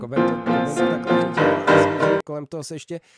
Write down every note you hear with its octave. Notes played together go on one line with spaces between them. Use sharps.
A#2 F3 C4 F4
A#2 F3 C4 F4
A#2 F3 C4 F4
A#2 F3 C4 F4
G1 G2 D#3 G3
G1 G2 D#3 G3
D#3 G3